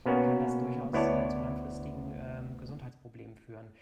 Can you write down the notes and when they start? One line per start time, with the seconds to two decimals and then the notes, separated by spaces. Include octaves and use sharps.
0.06 B2 A#3 B3 C#4 F#4
0.93 D2 B3 E4 C#5 D5 A5